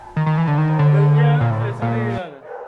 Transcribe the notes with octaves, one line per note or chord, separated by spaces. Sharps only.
D#3
D#3
E3
D3
D#3
D3
A#2
A2
A#2
A#2